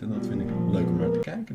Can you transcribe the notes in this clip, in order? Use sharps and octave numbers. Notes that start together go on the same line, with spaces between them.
B2
G3
A#2
F3
G#3
B3
A#3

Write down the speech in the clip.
En dat vind ik leuk om naar te kijken.